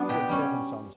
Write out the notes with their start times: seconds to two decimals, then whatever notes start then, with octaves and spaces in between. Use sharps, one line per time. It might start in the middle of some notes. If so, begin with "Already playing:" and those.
Already playing: B3 D4
0.09 B2 G4
0.29 G3 C#4